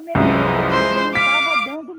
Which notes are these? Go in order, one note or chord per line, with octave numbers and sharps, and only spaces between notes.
C2 F#2 E3 F3 G#3
C5
F5 D6 B6